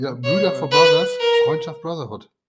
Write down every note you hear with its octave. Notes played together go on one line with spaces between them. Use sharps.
C#5
B4
A#4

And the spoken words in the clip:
ja, Brüder Aber- for Brothers, Freundschaft Brotherhood.